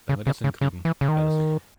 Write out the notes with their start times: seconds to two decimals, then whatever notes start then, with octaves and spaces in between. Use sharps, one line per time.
0.09 C#3
0.26 C#3
0.44 C#3
0.61 C#3
0.85 E3
1.01 C#3
1.08 D#3